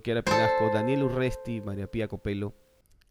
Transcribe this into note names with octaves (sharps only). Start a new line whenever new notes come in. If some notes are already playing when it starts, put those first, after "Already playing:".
A4 C5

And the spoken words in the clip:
Kiara Pinasco, Daniel Urresti, María Pía Copelo.